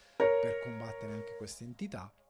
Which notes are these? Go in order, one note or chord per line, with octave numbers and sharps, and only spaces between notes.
A#4 C#5